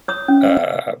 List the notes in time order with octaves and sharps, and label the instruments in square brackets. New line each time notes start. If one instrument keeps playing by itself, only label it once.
[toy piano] C#5 D#6
C#4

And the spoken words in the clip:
А,